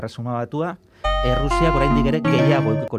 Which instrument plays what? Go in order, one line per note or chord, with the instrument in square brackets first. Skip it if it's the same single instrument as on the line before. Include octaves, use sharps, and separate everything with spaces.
[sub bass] F#1 [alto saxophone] D#5 [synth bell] G5
[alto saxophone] F4
[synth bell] A#3
[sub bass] E3 [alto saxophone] C#4 [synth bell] D#4 D7
[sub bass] D3 [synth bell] E4 C#5 D#5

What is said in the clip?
Erresuma batua, Errusiak oraindik ere gehiago eukiko